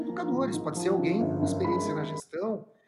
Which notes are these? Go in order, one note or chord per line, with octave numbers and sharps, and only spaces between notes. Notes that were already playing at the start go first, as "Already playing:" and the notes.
Already playing: A#3 A#5
F3
A1
G#2
F3
C#3
G1
F#2
G#3 B5
D#3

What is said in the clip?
educadores. Pode ser alguém com experiência na gestão,